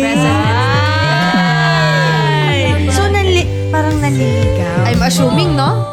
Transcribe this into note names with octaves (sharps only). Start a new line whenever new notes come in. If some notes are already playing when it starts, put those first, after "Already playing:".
D#3
G2
G2
A2
G2
D3
F3
F3
D#3
D3
G2
F2
G2
C3
G2
A2
F3
D#3
D#3
D3
C3
A#2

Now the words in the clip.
Present tense. So, nanli- parang nanliligaw. I'm assuming, no?